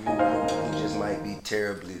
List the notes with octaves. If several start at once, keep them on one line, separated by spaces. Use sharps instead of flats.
D#2 D#3 D#5 G#5
C5 F5
A#4 D#5
A#4
D#2 D#3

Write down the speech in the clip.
who, who, who just might be terribly